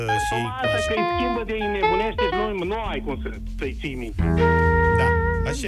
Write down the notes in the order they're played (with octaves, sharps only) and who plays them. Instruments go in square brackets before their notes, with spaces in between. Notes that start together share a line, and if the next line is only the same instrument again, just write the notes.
[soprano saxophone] G#5
D#5
F4
G#5
A4
B4
F#4
[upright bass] A3
E2 G3
[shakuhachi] A#4